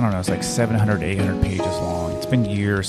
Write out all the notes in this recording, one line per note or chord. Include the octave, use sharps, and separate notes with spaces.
F#2 A#2 E3 B3
F#3 A#3 B3 C#4 G#4 C#5
E4 F4 G#4 D#5 G#5 A#5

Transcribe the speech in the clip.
don't know, it's like 700, 800 pages long. It's been years